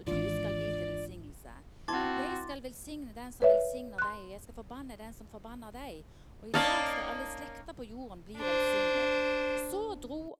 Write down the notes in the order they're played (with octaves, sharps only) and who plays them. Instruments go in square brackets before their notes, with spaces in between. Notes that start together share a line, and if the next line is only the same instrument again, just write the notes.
[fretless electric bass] D1 G#1 [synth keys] E3 D4 F4 [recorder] D5
[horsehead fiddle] C4 F#4 [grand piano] E4 A5 G#6 [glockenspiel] C6 D6 A6
[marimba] B4 C#5 E5
C6 F#6
[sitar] A#3 C#4 D#4 [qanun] D5 F5 A5
[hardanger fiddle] D4 C5